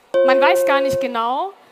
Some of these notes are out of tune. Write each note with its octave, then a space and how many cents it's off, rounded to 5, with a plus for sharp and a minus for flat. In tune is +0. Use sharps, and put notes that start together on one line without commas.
F4 +10 C5 +45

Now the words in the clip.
man weiß gar nicht genau,